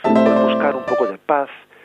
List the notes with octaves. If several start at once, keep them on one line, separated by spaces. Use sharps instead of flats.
A2 A3 C4 E4 G4 E5 A5
C5 E5
D5
C5
D5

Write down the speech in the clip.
o el buscar un poco de paz